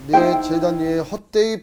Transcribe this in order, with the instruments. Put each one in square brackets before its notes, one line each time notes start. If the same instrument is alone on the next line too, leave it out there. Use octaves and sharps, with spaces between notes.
[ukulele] D#4 E4 C5 G5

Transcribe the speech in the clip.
내 제단 위에 헛되이